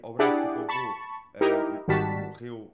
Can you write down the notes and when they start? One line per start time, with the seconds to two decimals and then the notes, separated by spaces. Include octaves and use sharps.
0.19 D4 E4 G4 G#4 D5 F#5
0.69 A5 B5 C#6
1.41 D#4 E4 G4 A#4
1.88 G#1 D#3 G3 F#4 A5 B6